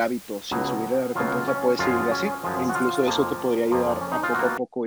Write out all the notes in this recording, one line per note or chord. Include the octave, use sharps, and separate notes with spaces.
C#2 B2 F#3
C#2 B2 F#3 F4
C#4
F#2 F3 G#3 F4
C#4
F#2 F3 G#3
F#4
F4
F2 F3 A#3
F2 F3 A#3
C#4
D#4
F4
B2 A#3 F#4